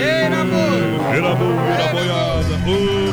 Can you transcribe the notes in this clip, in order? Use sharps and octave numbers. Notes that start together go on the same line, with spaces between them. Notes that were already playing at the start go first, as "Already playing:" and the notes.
F3
F#3
F#3
F#3
D#3
D#3
C#3
F#3
A3
A#3
C4
A#3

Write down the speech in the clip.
Era boi! Era boi, era boiada!